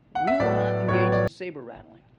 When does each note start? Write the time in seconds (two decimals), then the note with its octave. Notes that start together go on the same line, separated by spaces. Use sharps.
0.15 F#5
0.27 E5
0.40 A2 F#3 B3 D5
0.88 A2 F#3 B3 C#5
1.12 D5